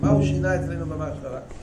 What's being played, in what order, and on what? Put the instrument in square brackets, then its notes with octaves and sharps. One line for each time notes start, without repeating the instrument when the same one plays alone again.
[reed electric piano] D2 G2 C#4